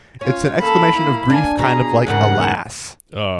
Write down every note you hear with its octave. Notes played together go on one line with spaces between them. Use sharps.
C#4 F4 C#5
A#3 A4 B5
A#3 E4
A#3 D4 G#5
B2 G#4 A#5
E2 G#2 C#3 A#4 F#5